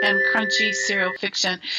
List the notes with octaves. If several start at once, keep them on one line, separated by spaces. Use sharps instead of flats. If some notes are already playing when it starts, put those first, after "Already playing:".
Already playing: G4 C5 A6
B6
B6
A#6
B6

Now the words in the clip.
and crunchy serial fiction.